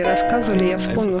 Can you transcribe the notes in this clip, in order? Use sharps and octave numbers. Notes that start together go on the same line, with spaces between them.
D#4 B4 F5
F#3